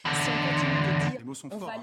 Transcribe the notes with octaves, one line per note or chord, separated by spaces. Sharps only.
E2 D3